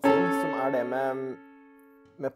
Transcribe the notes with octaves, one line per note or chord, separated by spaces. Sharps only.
C#4 A4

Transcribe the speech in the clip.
ting, som er det med, med